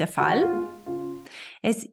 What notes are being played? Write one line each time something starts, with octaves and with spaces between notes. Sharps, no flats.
D#3 F#4
F4
G#3
C#3 F4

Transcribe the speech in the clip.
der Fall. Es